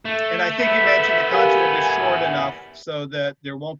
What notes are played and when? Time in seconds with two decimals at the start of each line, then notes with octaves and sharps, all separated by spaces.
0.05 A3
0.59 A3 B3 E5
1.31 G4 A#4 F5 G#5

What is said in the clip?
and I think you mentioned the concert will be short enough so that there won't